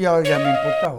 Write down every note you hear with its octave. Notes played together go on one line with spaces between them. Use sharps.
C#5
D#5
F5
D#5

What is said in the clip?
ya, ya me importaba